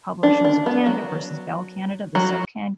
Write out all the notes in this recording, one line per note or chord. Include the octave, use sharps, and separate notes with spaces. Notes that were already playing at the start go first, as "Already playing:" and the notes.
D4
D4
B3
F#3
F#3